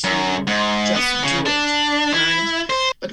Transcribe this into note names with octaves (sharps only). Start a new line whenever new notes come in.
F#2
G#2
B3
C#3
D4
E4
C5